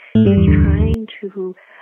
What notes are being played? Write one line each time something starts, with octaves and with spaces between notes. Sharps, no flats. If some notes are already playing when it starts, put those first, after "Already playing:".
A2 A3
G2 G3
E2 E3
D2 D3
D2 D3